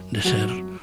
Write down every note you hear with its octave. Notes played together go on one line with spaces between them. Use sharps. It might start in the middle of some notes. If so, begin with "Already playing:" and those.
Already playing: F#2
F#3 F#4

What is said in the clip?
ser